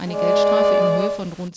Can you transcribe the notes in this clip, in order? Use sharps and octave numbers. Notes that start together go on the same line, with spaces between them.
G#3 D5